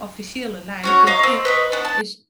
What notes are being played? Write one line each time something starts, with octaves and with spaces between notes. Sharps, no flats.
C#4 F#4 C#5
D#5 F5 A#5
C4
B4 D#5 C#6
B3 D4
A5